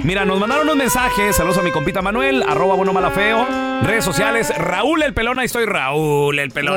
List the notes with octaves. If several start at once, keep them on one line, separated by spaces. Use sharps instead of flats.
G#4
A#4
B4
C5
G4
C#4
C4
C#4
C#4
D4